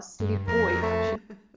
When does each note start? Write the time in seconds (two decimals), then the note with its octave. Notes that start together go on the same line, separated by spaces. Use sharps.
0.20 G2
0.48 F2 A#4
0.82 A3